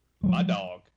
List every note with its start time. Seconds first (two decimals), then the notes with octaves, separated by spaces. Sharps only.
0.23 G#3
0.26 F#3
0.28 F3